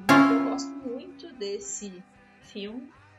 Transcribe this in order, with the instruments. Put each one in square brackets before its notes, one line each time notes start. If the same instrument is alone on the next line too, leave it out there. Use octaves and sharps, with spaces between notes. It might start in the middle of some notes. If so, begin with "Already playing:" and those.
[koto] C#4 E4 F4